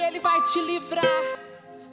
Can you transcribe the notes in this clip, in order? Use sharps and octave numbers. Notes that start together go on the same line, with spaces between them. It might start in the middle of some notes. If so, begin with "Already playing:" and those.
D6
C5